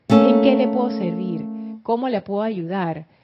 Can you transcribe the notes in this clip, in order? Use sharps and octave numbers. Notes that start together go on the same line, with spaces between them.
A3 A#3 C#4 A4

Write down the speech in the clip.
¿En qué le puedo servir? ¿Cómo le puedo ayudar?